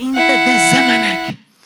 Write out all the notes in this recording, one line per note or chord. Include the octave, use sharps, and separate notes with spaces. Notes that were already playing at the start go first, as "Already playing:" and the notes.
E4 F#5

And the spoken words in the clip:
أنت ده زمنك.